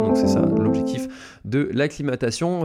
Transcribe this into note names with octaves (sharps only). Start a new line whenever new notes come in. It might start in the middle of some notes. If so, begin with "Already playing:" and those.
Already playing: A3
C4
G2
E3
A3
C4